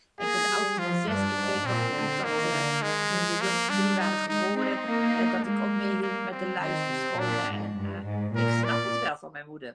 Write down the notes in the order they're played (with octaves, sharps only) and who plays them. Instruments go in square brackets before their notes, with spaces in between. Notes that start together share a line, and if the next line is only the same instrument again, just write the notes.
[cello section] A#3 [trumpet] G#4
[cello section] G3
[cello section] F3 [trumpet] F4
[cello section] G2 [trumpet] D4
[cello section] G#2
[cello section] A#2 [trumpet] C4
[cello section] D3
[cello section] D#3 [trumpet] A#3
[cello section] D3
[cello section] D#3 [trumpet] G#3
[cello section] F3
[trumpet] A#3
[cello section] G3 [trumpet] D4
[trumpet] D#4
[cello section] G#3 [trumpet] D#4
[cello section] C4 [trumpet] D#4
[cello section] A#3
[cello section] G#3 [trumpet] A#3
[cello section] G3 [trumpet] A#3
[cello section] G3 [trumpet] C4
[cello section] D#3 [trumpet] C4
[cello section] C3
[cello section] A#2 [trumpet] D4
[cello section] G#2
G2
G#2
[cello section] A#2 [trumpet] A#4
[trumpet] D5